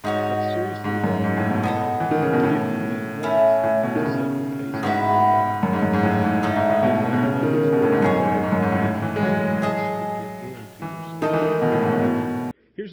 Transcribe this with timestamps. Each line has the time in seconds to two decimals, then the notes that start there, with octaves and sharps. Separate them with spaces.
0.04 G#2 D#4 F#4 C#5
0.84 G#2
1.04 F#2
1.24 G#2
1.37 A2
1.50 B2
1.63 B3 D#4 A4 D#5
2.00 E3
2.11 D#3
2.22 C#3
2.33 B2
2.43 A2
3.23 A3 C#4 E4
3.63 A2
3.83 B2
3.96 D#3
4.04 C#3
4.74 A2
4.83 G#2 B3 F#4 B4 E5
5.63 F#2
5.73 G#2
5.83 F#2
5.93 G#2
6.03 A2
6.23 G#2
6.43 G#2 A3 D#4 A4 D#5
6.56 G#2
6.69 A2
6.83 B2
7.13 B2
7.23 C#3
7.43 D#3
7.54 D#3
7.62 C#3
7.72 B2
7.82 A2
7.92 G#2
8.02 F#2 D#4 G#4 C#5
8.23 G#2
8.43 G#2
8.52 F#2
8.62 G#2
8.72 A2
8.82 A2
9.02 E3
9.16 G#3
9.23 F#3
9.62 G#4 D#5 A5
10.82 E3
11.22 D#3 D#4 A4 D#5
11.33 E3
11.42 D#3
11.62 B2
11.72 A2
11.82 G#2
11.92 A2
12.02 B2
12.22 B2